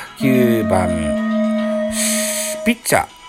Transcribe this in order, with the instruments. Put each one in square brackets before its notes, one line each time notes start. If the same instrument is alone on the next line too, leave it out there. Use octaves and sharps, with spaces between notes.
[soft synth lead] A3 [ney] D#5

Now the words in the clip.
9番 ピッチャー